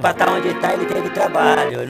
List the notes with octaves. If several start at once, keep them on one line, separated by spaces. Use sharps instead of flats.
F#3 A#3 C#4 F4 A#4
C4 F4 G#4
F#3 B3 E4 A4 D5